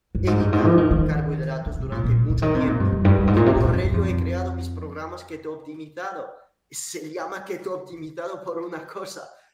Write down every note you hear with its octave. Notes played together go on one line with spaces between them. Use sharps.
G2
G#2
G2
G#2
F3
D#3
D#3
D3
C3
A#2
A#2
D3
D#3
C3
A#2
G2
F2
G2
G2
G#2
A#2
C3
A#2
G#2
F2
G2
F2